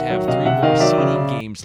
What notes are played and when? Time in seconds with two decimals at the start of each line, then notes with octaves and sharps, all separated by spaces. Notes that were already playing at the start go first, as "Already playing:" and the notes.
Already playing: D#3 E5 F#5
0.10 F#3
0.28 C3 D#5 F5
0.45 C3 E5 F#5
0.63 D#3 D#5 F5
0.80 F#3 D5 E5
0.98 C#3
1.16 C#3